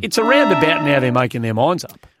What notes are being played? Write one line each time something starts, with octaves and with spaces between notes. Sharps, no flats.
D4 E5 A#5